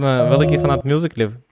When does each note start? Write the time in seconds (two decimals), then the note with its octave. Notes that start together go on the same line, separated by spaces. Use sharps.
0.19 D#3 D#5
0.31 C#5
0.37 D#2
0.43 F4
0.55 D#2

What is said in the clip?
великий фанат мюзиклів.